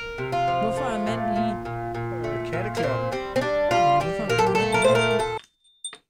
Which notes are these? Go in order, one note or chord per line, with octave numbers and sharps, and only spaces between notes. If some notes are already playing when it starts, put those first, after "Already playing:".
Already playing: A#4
C3
F4
F3
A3
A#2
A#2
A#2
A#2
A3
A#2
A#3
A#2 C4
G3 C4
C4
G3 D4
G3 F4
G3 G4
A#2 A#4
A4
G4
A3 A4
A#4
A#2 C5
A#4
A#2 A4